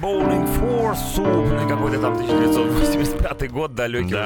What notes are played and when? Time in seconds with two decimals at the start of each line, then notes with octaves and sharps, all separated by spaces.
0.13 D#4
0.20 D2 C3 G3 D4
1.14 D#4
1.25 A2 A3 D4
1.51 D4
1.77 D#4
2.03 F4
2.29 G2 D#3 A#3 D#4
2.55 D#4
2.81 D4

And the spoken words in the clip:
Bowling for Soup. Ну и какой-то там 1985 год далекий, Да,